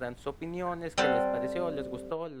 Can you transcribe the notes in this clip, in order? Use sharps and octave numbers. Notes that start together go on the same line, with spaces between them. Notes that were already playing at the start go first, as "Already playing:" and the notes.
G3 C4 A4 C5 F#5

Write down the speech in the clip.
dan sus opiniones, qué les pareció, les gustó